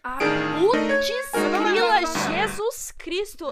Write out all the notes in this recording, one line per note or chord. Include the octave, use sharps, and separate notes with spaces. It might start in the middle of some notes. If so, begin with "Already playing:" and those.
A1 D#3 D4 G#4 D7
A3 D4 D#4 A#4 D#5
C#5 G#6
G#3 D#4 F#4 A#4 G#5
A#3 E7
D2 G2